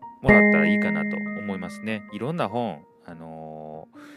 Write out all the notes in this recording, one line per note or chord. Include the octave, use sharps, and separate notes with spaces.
G#3 A#6 C7